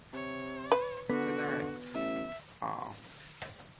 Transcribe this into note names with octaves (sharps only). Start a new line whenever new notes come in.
C3 C#5
B4
D3 B3 F#4
A1 E5